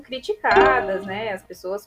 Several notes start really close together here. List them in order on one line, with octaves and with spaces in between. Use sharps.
F5 G4 D#4 D#5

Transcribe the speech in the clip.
criticadas, né? As pessoas